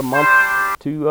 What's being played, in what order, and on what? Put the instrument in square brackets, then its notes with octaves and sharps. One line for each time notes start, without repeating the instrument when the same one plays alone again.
[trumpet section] G3 D4 G4 C5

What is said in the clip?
a month to